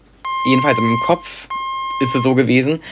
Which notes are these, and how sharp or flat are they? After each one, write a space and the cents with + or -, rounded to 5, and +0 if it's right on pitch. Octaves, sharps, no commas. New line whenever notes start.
C6 +20
C6 +30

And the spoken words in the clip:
jedenfalls in meinem Kopf, ist es so gewesen.